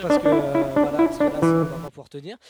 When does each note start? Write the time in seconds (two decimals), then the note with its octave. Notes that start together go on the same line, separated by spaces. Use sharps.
0.10 D4
0.26 D4
0.32 E4
0.55 E4
0.76 D4
0.99 E4
1.20 D4
1.42 E3